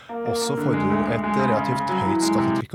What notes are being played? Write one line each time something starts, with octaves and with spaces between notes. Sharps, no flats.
A#3
A#3
A#3
D3
G#3
D2
G#3
G#3
C#3
C#3
C#3
F#3
E3
G#3
C3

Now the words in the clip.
også fordrer et relativt høyt skattetrykk.